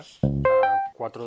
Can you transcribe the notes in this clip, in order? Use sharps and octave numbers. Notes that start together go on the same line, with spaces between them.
C#2
C5
G5